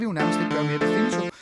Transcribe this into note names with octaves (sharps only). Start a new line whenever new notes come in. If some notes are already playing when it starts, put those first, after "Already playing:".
F3 A3 D4 A4
D3
F3 A3 D4 A4
F3